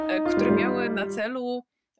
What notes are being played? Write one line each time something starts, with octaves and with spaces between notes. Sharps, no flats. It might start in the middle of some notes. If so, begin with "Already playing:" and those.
Already playing: D#4
F4
G3
G3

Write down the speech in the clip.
które miały na celu E,